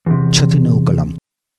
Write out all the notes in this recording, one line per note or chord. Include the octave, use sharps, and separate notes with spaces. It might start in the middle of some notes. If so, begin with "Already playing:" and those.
E2 C3